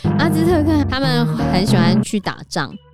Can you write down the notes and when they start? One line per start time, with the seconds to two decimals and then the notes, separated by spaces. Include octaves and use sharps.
0.04 G#2 D#3 F3 G3
0.50 C#2 F#2
1.03 D#3
1.39 D#1 D#3 A#3 C#4
1.67 C3 G#3 A3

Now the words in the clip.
阿兹特克他们很喜欢去打仗，